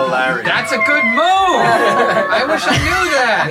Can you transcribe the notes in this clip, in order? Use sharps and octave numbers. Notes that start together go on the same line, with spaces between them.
E5 F5
A#2 F#4 A#5
C#5 C#6